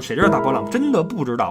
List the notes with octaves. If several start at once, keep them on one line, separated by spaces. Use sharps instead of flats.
G#3 E4 A#4